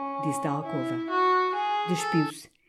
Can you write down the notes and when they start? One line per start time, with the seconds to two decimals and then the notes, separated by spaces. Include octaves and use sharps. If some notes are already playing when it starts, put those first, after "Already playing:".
Already playing: C#4
0.63 E4
1.09 F#4
1.54 G#4
2.00 A4